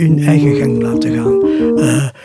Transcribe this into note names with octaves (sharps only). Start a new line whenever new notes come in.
D3
D4
G#4
A#3
A#3
D#4
A#3
G4
D#4
A#3
D#4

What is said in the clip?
hun eigen gang laten gaan. Uh,